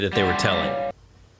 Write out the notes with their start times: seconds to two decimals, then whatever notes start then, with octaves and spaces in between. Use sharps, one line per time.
0.13 E3 G3 F#5 C6
0.51 C#5 F5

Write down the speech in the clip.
that they were telling.